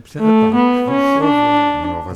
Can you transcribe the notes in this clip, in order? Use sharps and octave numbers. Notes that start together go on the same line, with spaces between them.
A3
B3
C#4
D4